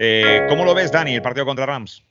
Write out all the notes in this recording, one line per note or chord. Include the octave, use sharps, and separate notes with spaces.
C#2 C#4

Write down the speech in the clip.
¿Cómo lo ves, Dani, el partido contra Rams?